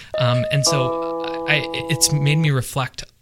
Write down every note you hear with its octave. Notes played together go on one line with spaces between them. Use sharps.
D#5
E3 D6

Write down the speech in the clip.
Um, and so I, it's made me reflect